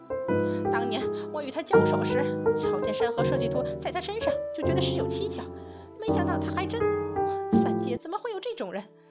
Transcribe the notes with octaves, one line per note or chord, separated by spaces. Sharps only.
C5
G#2 F3 B4
G4
G#4
G#2 D#3 F#3 A#4
B4
A#4
G#4
C5
A#4
D#2 C#3 F#3 C5
C#5
D5
C#5
D5
F2 C#3 F#3 C5
A4
F#2 D#3 G3
G#4
G4
A2 F3 G4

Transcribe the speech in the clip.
当年我与他交手时，瞧见山河设计图在他身上，就觉得事有蹊跷。没想到他还真……三界怎么会有这种人？